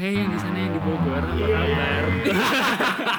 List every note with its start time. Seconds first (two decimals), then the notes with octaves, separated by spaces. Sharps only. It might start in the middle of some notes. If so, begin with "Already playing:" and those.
0.15 G#2
0.26 G#2
0.37 G2
0.81 F#2
0.90 F2
0.98 E2
1.06 F2
1.15 E2
1.31 E2
1.81 F2
1.89 F#2
1.97 F2
2.06 F#2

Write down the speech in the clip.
Hei yang di sana yang di Bogor, apa Iya. kabar?